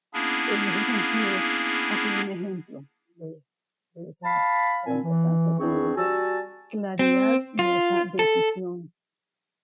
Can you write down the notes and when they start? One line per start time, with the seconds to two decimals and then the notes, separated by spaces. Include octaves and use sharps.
0.13 A#3 B3 C#4 D4 E4 G#4
4.24 F5 A5 B5
4.87 A#2 C4 G#5
5.04 E3
5.60 E2 C4 D4 E4 G#4 C#6
5.96 G3 F#4 G#5 A5 E6
6.99 C4
7.59 F4
8.19 A4